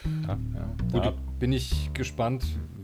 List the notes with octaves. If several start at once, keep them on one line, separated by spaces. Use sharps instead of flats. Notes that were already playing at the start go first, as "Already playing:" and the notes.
D#3
D1
A#1
C2
D2
D#2